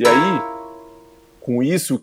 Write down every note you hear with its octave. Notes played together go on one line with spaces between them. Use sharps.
E4 F4 A#4 C#5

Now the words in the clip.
E aí, com isso